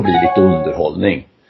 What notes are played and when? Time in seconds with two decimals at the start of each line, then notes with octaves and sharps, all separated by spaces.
0.04 G#5
0.14 F#5
0.24 C#5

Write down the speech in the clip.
bli lite underhållning.